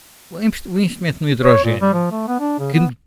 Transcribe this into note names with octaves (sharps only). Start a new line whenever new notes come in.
C#5
A#2
G3
F3
A3
B3
D4
C#3
B3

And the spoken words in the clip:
o investimento no hidrogênio, que